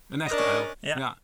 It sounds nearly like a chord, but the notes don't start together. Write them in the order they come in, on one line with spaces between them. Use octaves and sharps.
D#5 A#4 D4 C#4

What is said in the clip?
Een echte uil? Ja, ja.